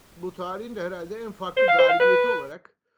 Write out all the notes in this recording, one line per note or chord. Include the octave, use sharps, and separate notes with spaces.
C5
F5
C5
F5
B4